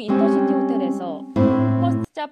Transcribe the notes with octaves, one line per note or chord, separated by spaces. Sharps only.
G3 G#3 C4 C#4
A2 C4 D4 E4